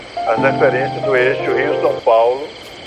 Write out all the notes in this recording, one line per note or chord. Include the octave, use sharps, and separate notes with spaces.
F5
G5
C3 D#3 A3 C4 A5
F5
G5
G5
D#5
A#4
C5
F4
G4
A4
A#4
C5